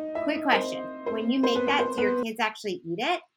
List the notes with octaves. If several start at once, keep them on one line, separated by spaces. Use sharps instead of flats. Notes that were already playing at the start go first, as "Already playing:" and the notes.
Already playing: D#4 D#5
E4 E5
D#4 D#5
C4 C5
C4 C5
C4 C5
B3 B4
B3 B4
C4 C5
B3 B4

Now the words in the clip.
Quick question When you make that, do your kids actually eat it?